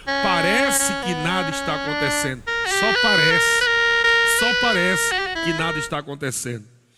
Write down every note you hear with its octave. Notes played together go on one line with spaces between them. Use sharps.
C#4
C#4
B3
C#4
C#4
D4
A#4
F#4
G4
B4
A#4
B4
A#4
A#4
B4
A#4
F#4
G4
F#4
E4
A#4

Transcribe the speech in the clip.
Parece que nada está acontecendo, só parece, só parece que nada está acontecendo.